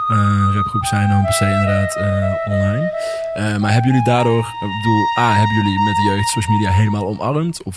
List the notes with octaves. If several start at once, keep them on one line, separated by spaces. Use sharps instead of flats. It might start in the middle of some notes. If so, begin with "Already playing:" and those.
Already playing: D#6
G5
E5
D#5
D#5
E5
D#5
E5
G5
G#5
A#5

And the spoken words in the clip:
eh rapgroep zijn dan per se inderdaad eh, online. Eh, maar hebben jullie daardoor, ik bedoel, A, hebben jullie met de jeugd social media helemaal omarmd? Of